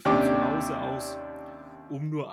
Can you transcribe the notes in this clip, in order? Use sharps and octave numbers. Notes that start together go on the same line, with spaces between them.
D#2 C3 C#4 D4 G4 D6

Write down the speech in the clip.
von zu Hause aus, um nur